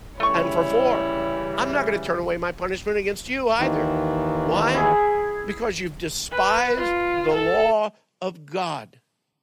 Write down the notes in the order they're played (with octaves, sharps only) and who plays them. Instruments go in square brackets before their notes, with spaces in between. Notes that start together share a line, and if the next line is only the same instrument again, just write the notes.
[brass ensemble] C#3 E3 G3 [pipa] A3 C#6 [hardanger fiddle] E4 C#5
[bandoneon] D#2 D#3 E3
[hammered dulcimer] E4 G#4
[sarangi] B4
F4
A4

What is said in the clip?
and for four. I'm not going to turn away my punishment against you either. Why? Because you've despised the law of God